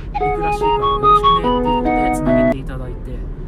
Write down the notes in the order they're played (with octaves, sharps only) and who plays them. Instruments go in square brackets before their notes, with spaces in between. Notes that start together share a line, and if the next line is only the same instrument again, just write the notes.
[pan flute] G#5
[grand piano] G#4 [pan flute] F#5
[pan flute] G#5
[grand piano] G#4 [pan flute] A#5
[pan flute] C#6
[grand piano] G#4 [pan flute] D#6
[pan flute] C#6
[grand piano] B3 [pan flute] B5
[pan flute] A#5
[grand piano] D#4 [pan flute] F#5
[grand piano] B2 [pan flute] E5